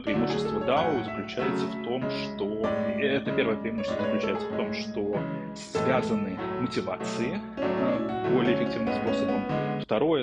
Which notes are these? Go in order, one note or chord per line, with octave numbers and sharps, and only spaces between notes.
D4
D3 F#3 A3 E4
G#4
A4
C#5
A2 F#3 A3 F#5
E5
C#3 F#3 A3 E5
C#3 G#3
A2 G#3 D5
C#3 G#3
C#5
A2 G#3 D5
B4
C#5
A4
G#4
A2 G#3
C#3 E3 G#3
A2 E3 G#3 A4
A2 F#3 A3
B2 F#3 A3
C#4
A2 F#3 A3 D4
C#4
D4
E4
F#4
D3 F#3 A3 E4
C#4
C#4
A2 G#3 B3
C#4
B3
D3 G#3